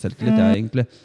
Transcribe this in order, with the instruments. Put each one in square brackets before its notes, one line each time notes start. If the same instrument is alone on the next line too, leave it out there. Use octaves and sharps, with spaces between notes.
[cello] A3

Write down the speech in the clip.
selvtillit. Jeg, egentlig.